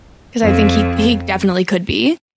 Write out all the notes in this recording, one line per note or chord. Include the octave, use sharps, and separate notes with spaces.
F2